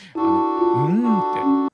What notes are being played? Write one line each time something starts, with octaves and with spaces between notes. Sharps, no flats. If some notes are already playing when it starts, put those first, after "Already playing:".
D4 E4 F#4 A4
F4
D4 F#4 A4
C#4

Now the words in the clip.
あのうーんって